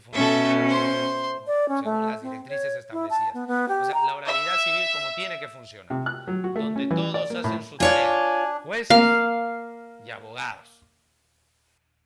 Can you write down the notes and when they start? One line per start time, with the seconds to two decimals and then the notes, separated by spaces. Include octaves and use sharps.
0.13 B2 C#4 A4 E5
0.68 C5 C6
1.47 D5
1.69 C#4
1.84 A3
2.22 C4
2.49 C#5
2.92 E4
3.10 A5
3.34 B3
3.48 B3
3.68 G4
3.94 A#5
4.28 E5
5.90 C3
6.06 F#6
6.28 F#3
6.44 F#4
6.56 A3
6.76 C#4
6.91 E3
7.14 D5
7.30 A#3
7.44 A2
7.80 D4 F4 C#5 D5 G#5
8.90 A#3 F5